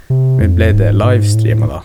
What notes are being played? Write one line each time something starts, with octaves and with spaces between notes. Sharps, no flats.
C3
F2
G#2
G#2
A2